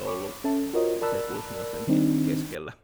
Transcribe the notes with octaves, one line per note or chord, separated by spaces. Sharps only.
C#5 B5 C#6 D6
C#4 A4 E5 A5
F4 F#4 A#4 C5 C#5 D#5
A#4 D5 A5 B5 E6 F#6
D#3 G3 C4 D4 D#4